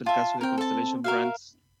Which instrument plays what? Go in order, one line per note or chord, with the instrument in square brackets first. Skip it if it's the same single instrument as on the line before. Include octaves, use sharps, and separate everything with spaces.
[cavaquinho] F4 E5 [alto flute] A5
[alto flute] C4 [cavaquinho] A#4 G5
[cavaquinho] A4 A5
[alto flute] F#4 [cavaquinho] A#4 E5 F5